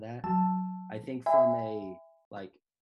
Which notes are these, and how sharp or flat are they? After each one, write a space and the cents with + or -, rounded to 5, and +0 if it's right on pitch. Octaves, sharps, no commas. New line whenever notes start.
F#3 +0 A5 +0 E6 +0
E5 +0 G#5 -30 B5 +40